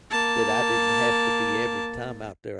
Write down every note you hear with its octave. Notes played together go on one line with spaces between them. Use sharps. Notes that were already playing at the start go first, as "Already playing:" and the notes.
A#3 A5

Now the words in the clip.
That I didn't have to be every time out there.